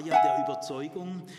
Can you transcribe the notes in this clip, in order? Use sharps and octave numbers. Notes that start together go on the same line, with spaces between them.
E5 F#5 G#5